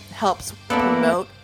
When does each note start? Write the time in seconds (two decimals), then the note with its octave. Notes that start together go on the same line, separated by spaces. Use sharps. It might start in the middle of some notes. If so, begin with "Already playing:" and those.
0.70 A#3 B3 A4 B4 D5 E5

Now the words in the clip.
helps promote